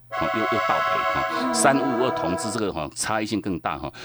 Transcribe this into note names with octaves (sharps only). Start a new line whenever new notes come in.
C#5 E5 F#5 C6
D#3 B3 E4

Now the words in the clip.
哦，又又倒赔哈。三五五二同志这个哈差异性更大哈。